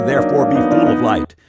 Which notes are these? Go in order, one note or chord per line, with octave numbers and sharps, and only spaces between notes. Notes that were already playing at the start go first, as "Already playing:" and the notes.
Already playing: F#3 A#3
D#4
A#3 D4
A#3 D4
B3 D#4
D4 F4
B3 D#4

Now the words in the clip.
therefore be full of light,